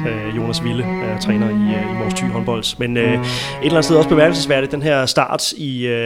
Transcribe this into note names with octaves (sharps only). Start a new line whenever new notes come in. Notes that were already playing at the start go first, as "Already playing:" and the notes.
Already playing: D#3
E3
F#3
G#3
F#3
B2
C#3